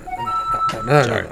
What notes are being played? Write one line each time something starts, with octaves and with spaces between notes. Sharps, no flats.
F#5
A#5
E6